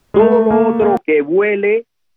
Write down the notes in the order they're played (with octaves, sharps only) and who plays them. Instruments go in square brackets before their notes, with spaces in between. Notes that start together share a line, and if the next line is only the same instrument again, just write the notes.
[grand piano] G#3
A3
A#3
A#3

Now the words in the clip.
Todo lo otro que vuele